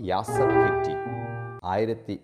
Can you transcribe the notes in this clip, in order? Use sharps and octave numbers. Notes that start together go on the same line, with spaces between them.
A#2 G#4
G4
E4
G4
A#2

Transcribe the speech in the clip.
യാസർ കെറ്റി ആയിരത്തി